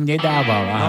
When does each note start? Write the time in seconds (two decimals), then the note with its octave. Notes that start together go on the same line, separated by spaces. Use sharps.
0.19 E3
0.30 B3
0.41 A#3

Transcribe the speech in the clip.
nedával. A